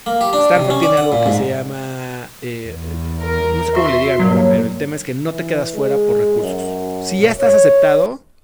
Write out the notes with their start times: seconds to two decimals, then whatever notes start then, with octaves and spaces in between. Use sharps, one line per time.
0.06 A#3
0.21 G4
0.33 D4
0.55 C3
0.70 C#4
0.83 D5
0.97 F#5
1.12 A#2
1.26 G#2
2.67 E2
3.21 A#4
3.76 F#4 E5 C6
4.19 G2 F#3 A#3
5.30 E3
5.74 G#3
6.41 F#2
7.40 C#5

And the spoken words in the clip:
Stanford tiene algo que se llama, eh, no sé cómo le digan ahora, pero el tema es que no te quedas fuera por recursos. Si ya Ok. estás aceptado,